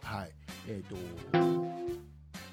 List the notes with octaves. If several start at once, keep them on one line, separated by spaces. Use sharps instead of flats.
E3 C4 F4